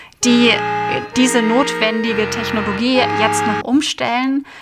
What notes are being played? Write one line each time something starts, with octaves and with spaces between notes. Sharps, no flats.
A#2 F3 G#3 D4 G#4 G#5
F3 A#3 D#4 G#4 A#4 A#5
F2 C3 G3 D4 F4
G#2 F3 A#3 D#4 G4 G#4 G#5